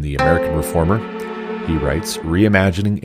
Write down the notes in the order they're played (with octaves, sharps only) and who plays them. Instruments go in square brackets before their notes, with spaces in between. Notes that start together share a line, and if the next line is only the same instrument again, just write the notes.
[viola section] F#3 A#3 A4 [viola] A3 [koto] C4